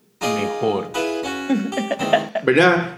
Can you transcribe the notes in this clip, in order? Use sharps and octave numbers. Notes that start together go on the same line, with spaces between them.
D#4 F4 G#4 D5 D#5
E4 F4 G#4 B4
C#4 F#4
G4
E2 D#3 C4